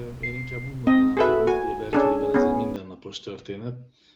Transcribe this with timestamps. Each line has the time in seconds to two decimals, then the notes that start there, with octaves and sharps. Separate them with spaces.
0.23 C7
0.87 C4 D#5
1.17 F#4 G#4 A4 B4 E5
1.47 F#4 G#5
1.93 C#4 D4 G#4 A4 G#5
2.34 B3 C#4